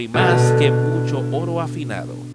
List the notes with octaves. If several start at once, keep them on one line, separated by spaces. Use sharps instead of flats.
B2 D3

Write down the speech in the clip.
y más que mucho oro afinado,